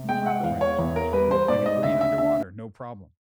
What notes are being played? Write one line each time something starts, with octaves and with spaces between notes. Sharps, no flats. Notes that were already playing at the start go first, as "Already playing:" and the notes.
Already playing: C3
G#3 G5
F#5
E2 F5
C#5
E2
A#4
G3 B4
C5
G#2 D5
D#5
D2 E5
E5
D3 E5